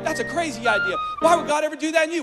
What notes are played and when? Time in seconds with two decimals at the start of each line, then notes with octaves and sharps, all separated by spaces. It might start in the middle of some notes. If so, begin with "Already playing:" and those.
Already playing: C2 C3 G3 A#3 D4
0.08 A#6
0.65 F6
0.93 D#6
1.17 D6
1.21 C3 F3 A3 D#4 D#6